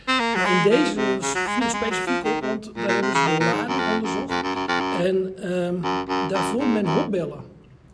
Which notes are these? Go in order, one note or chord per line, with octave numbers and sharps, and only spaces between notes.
C4
A#3
F#3
G#3
F3
C3
C#3
F#3
G#3
A#3
G#3
F#3
F3
D#3
C3
A#2
A#2
C3
C#3
D#3
A#2
G#2
F#2
F2
F#2
F2
F#2
F#2
F2
F#2
F#2
F#2
F#2
G#2
F#2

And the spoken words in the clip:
Maar in deze viel specifiek op, want daar hebben ze de lading onderzocht. En ehm, daar vond men hopbellen